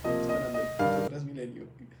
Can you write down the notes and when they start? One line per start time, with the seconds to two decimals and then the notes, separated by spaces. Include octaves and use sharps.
0.04 C3 F3 A#3 D#5
0.29 D#5
0.54 D#5
0.79 G2 D#3 G3 F5